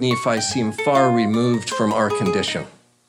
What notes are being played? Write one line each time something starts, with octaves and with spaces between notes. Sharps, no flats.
C#6
G5
G#5
A4
F4
D5
A#5
C5
B5
G#4
G#4
D#4